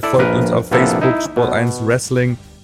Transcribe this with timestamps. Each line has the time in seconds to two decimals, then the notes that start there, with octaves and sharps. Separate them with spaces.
0.03 E4 A4 D5
0.18 A#1 A#4 B4
0.71 A#1 C3 A#3 B3 E4 A4
1.01 D#4 E4
1.36 B2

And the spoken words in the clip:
folgt uns auf Facebook Sport1 Wrestling,